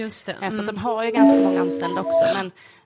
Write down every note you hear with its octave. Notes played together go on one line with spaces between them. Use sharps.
A4
C#4 E5
E4 A#4 C#5
A#4
B5
E5